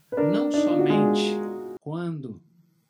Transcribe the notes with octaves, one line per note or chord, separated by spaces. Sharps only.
B4
D4 A#4
D4 D#4
F4
F#4
G#3 G#4